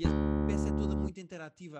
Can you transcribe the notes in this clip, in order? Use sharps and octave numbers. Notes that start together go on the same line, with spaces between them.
D2